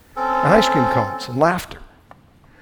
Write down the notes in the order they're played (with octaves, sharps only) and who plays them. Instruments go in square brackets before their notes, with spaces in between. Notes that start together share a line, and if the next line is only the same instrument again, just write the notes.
[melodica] C4 C#4 A4